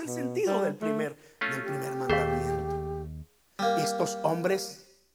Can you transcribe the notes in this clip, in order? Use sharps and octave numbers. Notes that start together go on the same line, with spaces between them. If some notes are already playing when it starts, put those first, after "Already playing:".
B2
G3
A3
A3 C#4 F4
G4
D#2 A3 G#4 C5 F5
G3 A#3